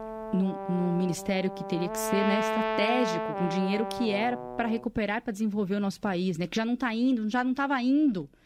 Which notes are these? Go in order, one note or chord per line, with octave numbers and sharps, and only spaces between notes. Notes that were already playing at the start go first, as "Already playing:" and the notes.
Already playing: A3
G3
G3
A3
G3
B2